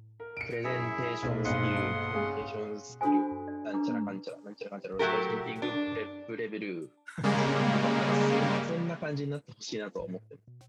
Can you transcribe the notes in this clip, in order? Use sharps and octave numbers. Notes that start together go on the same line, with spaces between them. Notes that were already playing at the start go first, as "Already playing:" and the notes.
A#4
C#7 D7
F#2 E4 G#4 E5
B1 G#2
B1 G2 A#2 F#5 C6 D#6
C#3
D4 F4 F#4 A4 C5 G#5
D5
D4 B4 A#5 D6
F#3 A3 G4 A#4
D4
C#3 G3 G#3 A#3